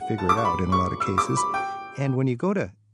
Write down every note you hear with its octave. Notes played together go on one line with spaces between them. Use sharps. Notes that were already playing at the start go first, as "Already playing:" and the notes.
Already playing: F#5
A5
D6
C#6
B5
C#6
E6
D6
B5
G5